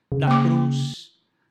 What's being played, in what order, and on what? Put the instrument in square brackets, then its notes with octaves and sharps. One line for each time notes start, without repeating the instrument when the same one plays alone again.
[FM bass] C#3
[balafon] A#3 D6